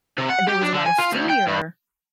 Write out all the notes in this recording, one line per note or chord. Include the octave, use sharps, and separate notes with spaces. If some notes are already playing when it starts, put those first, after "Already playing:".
C3
F#5
G4
D4
D3
G#5
F4
D2
G5
G2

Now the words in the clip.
there was a lot of fear